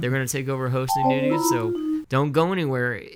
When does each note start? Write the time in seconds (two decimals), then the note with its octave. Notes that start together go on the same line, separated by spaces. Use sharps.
0.89 G5 A5
1.03 C4 C5 D5
1.30 E4 F4 A#5 B5
1.52 F4
1.75 D#4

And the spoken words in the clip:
They're going to take over hosting duties, so don't go anywhere.